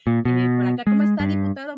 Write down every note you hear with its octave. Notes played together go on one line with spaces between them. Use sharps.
A#2
B2
G#3
G2